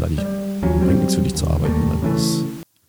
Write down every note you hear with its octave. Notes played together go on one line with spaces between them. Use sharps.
G3
D#2 F3 F#3 C#4
F#3 G3 C4
D#2
D#2 G3 A3 A#3
C#3 E3 A3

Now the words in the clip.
leid, ich bringt nichts für dich zu arbeiten, weil das